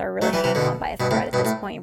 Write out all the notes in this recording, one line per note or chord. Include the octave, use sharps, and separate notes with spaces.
F#3 A3
E3 G3
C3 E3
B2 D3
G2 B2
A2 C3
G2 B2
A2